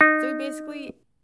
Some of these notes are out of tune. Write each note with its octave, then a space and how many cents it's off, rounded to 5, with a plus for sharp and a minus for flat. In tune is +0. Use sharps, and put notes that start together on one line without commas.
D#4 -15